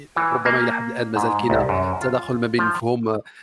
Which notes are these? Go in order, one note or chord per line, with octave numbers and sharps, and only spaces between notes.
E3
A#3
G#2
C2
F#2
F4
F3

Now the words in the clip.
ربما إلى حد الآن مازال كاين تداخل ما بين مفهوم آه،